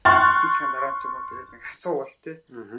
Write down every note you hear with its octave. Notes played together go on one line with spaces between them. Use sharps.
C6 C#6 F6 F#6 A6